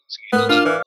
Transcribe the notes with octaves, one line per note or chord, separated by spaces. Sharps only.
A2 B3 A#4 D#6
D4 F4 D6 F6
E3 D5 F5